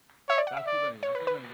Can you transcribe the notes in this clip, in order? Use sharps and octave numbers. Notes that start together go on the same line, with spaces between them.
C#5 E5
D5
F#5
E5
D5
C#5
B4
B4